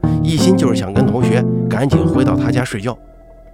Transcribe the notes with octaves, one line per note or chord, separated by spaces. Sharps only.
E2 A#2 D#3
A2 F#3 A#3 C4
G#1 G2 C3 G#3
B2 F3 A3
F2 D#3 E3 F#3
G1 C3 D4